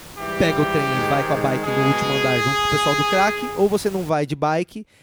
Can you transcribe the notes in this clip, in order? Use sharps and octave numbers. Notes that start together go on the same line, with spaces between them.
G#2 E3 G3 G4
G#2 D#3 G#3
B2 G#3 G#4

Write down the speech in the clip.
pega o trem e vai com a bike no último andar junto com o pessoal do crack, ou você não vai de bike